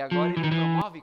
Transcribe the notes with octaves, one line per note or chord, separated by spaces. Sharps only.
F3
E3
D#3
E3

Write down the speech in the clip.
agora ele promove